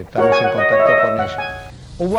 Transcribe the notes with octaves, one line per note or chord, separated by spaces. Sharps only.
F#4 A#4 C#5 F#5
G#5
F#5
D#5
C#5
E5
D#5
E5
F#5
G#5